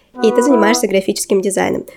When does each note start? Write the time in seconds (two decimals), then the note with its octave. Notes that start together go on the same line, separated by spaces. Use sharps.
0.17 B3 F#4 B4
0.47 B3 E4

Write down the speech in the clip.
и ты занимаешься графическим дизайном.